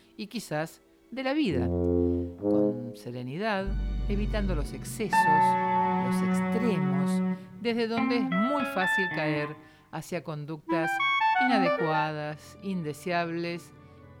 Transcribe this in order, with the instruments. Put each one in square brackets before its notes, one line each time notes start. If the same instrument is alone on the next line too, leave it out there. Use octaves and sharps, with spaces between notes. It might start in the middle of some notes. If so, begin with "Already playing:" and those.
[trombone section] F2
G#2
[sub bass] G1
[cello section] F#3 [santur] A5
[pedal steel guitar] C4
E5
C#4
A5
D#3
D3
[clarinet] E4
G5
C#6
A5
F#5
C4
D5
A#4
A5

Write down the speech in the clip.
y quizás de la vida, con serenidad, evitando los excesos, los extremos, desde donde es muy fácil caer hacia conductas inadecuadas, indeseables